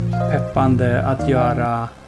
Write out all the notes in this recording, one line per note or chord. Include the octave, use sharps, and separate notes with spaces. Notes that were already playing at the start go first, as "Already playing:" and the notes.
Already playing: A#1 A#2 F3
F5
C5 D#5
G#1 G#2 F3
D#2 D#3 A#3 D#4 D5 F5
G5
D5 F5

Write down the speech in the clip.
peppande att göra